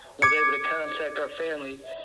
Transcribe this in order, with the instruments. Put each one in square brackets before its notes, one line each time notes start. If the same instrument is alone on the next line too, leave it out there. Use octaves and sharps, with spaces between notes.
[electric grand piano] D6 G#6 C#7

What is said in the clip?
was able to contact our family